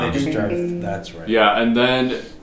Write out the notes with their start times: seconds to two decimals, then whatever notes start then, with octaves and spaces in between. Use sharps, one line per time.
0.03 E2
0.15 C#3
0.26 D#3
0.38 A2
0.50 F3